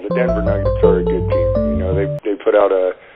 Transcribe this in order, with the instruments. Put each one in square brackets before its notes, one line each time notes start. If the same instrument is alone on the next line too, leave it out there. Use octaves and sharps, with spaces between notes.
[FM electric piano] F3 C5
A1 E5
G2 D5
A1 C5
F3 A4
A1
A4
G2
C5
A1
A3 D5
E2
D3